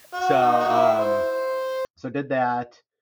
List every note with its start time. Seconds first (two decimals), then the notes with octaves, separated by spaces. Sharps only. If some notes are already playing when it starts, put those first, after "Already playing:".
0.14 F#4
0.42 D#4
0.60 F#4
0.70 E4
0.98 C5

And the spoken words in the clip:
so um, so did that.